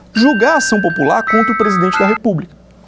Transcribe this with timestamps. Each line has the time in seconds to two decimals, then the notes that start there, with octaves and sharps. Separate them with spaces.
0.15 G6 F7
0.43 G6 G#6
0.90 G6
1.27 E6 B6 C#7
1.60 D#6 G#6
1.93 A5 F6 F#6 C7 E7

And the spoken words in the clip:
julgar ação popular contra o presidente da República.